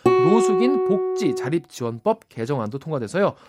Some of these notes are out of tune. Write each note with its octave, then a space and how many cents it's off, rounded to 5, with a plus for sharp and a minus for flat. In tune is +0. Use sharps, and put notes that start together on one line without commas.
F#4 +10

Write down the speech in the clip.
노숙인 복지 자립 지원법 개정안도 통과돼서요.